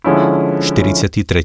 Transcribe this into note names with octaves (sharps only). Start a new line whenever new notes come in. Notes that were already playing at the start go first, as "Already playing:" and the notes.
D3 F3 G#3 C#4 E4
D3 F3 G#3 C#4 E4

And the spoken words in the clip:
43.